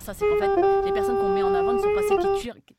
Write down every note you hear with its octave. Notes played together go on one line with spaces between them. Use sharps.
G#4
G4
F4
G4
G4
G#4
G4
F4
G4